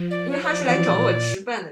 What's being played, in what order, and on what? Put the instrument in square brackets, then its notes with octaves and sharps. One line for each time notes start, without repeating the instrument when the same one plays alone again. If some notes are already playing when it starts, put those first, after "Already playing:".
Already playing: [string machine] F3
[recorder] D5
[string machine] F3 [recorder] C#5
[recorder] C#5
D5
[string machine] E3 [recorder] C#5
[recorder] D5
[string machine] A#2